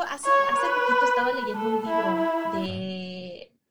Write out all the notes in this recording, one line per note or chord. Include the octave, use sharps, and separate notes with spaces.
C#5
B4
A4
E4
E4